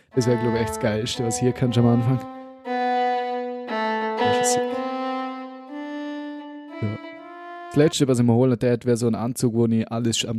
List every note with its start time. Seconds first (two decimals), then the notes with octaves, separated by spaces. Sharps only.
0.14 A3
1.15 B3
1.66 C4
2.66 B3
3.68 A3
4.17 B3
4.69 C4
5.69 D4
6.70 E4
7.22 F4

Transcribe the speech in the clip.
Das wäre, glaube ich, echt das Geilste, was hier kannst am Anfang. Das ist schon sick. Ja. Das Letzte, was ich mir holen täte, wäre so ein Anzug, wo ich alles am